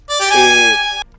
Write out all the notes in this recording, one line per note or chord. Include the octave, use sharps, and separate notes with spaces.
D5
G4
G#5